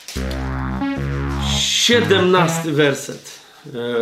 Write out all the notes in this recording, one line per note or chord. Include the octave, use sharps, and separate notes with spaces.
C2
C#4
C#2
G#2
E3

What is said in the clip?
17 werset.